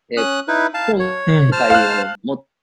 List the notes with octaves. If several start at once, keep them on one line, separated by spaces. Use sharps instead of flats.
C#4 D#6 F#6
D#4 E4 B4
F5 A5
C#5
C5 A5 F6
F5 F#6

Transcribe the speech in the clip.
えー今回をも